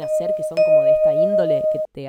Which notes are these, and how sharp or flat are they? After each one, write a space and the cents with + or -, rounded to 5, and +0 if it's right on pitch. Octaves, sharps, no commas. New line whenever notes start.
D#5 -10
D#5 -5